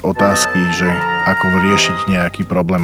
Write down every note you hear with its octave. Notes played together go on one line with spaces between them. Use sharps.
B2 F#3 B3 D#4 A4 A5
B5
D2 D3 F3 A#4 A#5
C3 E3 G#3 D#5 D#6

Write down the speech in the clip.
otázky, že ako riešiť nejaký problém,